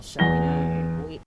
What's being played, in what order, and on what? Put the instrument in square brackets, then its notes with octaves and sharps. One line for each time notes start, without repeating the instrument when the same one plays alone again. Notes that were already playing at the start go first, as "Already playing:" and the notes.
[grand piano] E2 A#6 G7